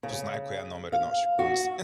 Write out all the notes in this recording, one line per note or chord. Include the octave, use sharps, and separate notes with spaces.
C#3
F5
F#4